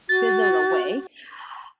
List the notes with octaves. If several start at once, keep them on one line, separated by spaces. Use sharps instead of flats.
F#4 A6